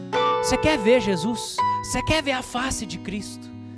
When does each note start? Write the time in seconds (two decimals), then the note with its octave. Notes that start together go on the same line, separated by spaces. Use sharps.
0.13 A4 B4 D6
1.58 B5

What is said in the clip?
Você quer ver Jesus? Você quer ver a face de Cristo?